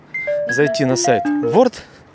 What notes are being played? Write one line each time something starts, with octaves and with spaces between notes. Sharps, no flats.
C7
D5
G#6
E5
F4
F5
D4
A#4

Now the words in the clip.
зайти на сайт Word,